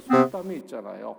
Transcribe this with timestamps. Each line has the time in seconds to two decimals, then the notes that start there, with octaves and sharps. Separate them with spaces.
0.07 C4
0.10 B3
0.13 C3